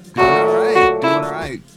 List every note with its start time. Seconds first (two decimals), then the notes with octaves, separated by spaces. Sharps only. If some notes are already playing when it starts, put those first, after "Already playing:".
0.18 A#2 F#3 A3 F#4
0.75 F#4
1.03 E4